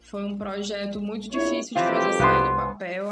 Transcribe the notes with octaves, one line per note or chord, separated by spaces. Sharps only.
A#1 E4 C#5
B1 F2 E3 C4 F4 G4
C2 G2 B3 C5 C6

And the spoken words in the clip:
Foi um projeto muito difícil de fazer sair do papel.